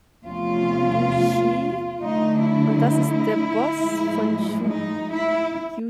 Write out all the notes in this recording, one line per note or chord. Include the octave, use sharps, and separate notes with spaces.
E2 C3 F3 A3 C#4 F4
D3 F#3 A3 D4 D#4
E4
A2 F3 G#3
D#4
E4